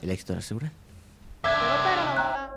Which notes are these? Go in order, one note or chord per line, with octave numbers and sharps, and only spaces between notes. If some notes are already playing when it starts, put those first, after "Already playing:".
C3 D4 E5 G#6
G5 A#5 F#6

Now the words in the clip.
El éxito estará asegurado. Pelotero la bola,